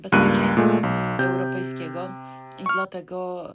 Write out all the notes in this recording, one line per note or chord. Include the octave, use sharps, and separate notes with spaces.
C#2 G2 A#3 F#6 D#7
A#2 G#3 A3
B1
C3 G6
C#6 F6